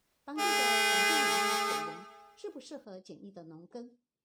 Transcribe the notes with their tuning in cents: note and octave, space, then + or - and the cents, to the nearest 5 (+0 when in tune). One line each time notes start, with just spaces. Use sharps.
A3 +0 G#4 -25